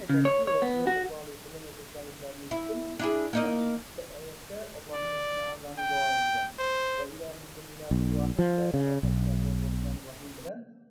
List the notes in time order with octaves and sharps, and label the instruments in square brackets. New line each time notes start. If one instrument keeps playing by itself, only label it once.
[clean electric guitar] C#3
C#5
C#5
B3
F#4
[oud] E4
D4 E4 G#4
A#3 D#4 D#5
[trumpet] D5
G5
C5
[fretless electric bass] B1
F3
C#3
B1